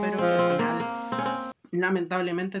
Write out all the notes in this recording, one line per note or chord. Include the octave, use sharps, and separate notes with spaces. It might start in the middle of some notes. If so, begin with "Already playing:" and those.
Already playing: G#3
F3 C4
C4
C4
A#3
A#3
C4
C#4
C4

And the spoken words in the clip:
pero que al final lamentablemente